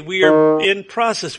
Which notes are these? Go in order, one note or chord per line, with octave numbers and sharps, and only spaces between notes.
D#3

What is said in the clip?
We are in process.